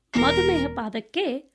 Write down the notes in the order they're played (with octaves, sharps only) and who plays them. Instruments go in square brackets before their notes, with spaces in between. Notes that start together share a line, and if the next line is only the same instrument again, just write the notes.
[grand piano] E1 C7 [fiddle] A#4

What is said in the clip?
ಮಧುಮೇಹ ಪಾದಕ್ಕೆ